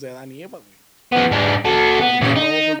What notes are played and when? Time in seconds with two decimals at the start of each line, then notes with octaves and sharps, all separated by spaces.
1.12 F3 B3
1.31 G#2 D4
1.65 F#4 A4
2.01 B3
2.21 A#2 C#3
2.36 D#4